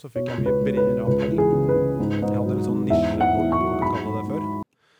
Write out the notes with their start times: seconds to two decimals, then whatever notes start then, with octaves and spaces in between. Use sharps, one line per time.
0.16 B2 C#5
0.38 C#2
0.46 B4
0.61 G#3
0.77 B4
0.84 B2
1.07 C#2 B4
1.31 E3
1.38 G#4
1.52 C#3
1.69 B4
1.76 C#3
1.99 G#2
2.22 G#2
2.45 F#3
2.68 G#2
2.90 E2 E5
3.13 E2
3.21 F#5
3.37 E2
3.52 C#6
3.59 F#3
3.82 G#2 B5
4.05 G#2
4.28 G#2